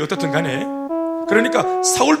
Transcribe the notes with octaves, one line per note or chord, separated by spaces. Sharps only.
C#4
C#4
E4
E4
F#4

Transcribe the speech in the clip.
어떻든 간에 그러니까 사울